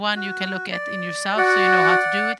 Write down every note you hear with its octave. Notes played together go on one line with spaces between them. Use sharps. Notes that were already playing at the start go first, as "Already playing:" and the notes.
F#4
D5
F#4 D5 F#5